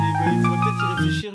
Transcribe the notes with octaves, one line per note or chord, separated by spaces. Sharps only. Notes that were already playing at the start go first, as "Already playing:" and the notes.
Already playing: G#2 D#3 G#5 A#5
G5
A#2 F3 G#5
D6
D#6
F6
F2 D#3 G6